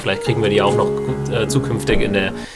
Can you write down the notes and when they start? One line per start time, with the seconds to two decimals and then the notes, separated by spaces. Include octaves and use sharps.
0.14 A#4
0.26 C#2 G#4
0.55 F#4
0.66 C#3 G#3 G#4
1.07 C#2
1.47 C#3 G#3
1.89 A#1